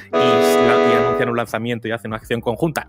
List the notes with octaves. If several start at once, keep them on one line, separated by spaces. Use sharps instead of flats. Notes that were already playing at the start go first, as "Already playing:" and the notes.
D3 E3 B3 G#4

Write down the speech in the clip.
y, y, anuncian un lanzamiento y hacen una acción conjunta?